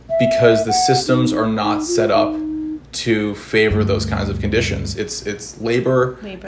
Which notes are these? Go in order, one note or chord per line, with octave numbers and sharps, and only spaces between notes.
E5
F#5
D#4
D#4
F4
D#4
D2 G2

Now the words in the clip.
because the systems are not set up to favor those kinds of conditions. It's it's labor, labor.